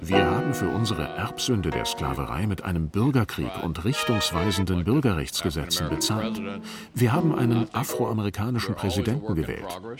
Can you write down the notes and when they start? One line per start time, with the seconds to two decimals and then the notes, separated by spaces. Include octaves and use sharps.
0.12 D#3 B3 F4 F#4 B4 D5 G5 F7
1.72 F#3 A#3
3.91 A#4 D#5 G#5
4.32 E4 A4
5.88 D#4 E4 F#4 C#5
6.19 F3 G#3 A3
7.14 E3 F#3 G#3 A#3 E4 F#4
7.89 F#4 A4 B4 C5 D5 D#5